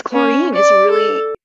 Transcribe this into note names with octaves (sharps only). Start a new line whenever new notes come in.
C#4
D5
A4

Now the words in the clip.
uh, chlorine is really